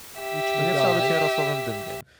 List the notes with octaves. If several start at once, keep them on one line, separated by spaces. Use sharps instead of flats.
G4 E5